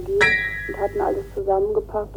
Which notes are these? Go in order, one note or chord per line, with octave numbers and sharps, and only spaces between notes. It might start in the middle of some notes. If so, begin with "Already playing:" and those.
G#6 A#6 B6 D7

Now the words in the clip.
gehen und hatten alles zusammengepackt